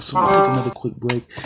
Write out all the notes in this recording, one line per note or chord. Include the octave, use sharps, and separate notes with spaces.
F#3
F3
G3